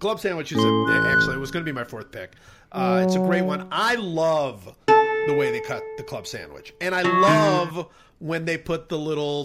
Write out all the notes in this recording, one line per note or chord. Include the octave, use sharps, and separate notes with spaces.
A2 C#4 C6
A1 F#6
F#3
A4
F#3
D#3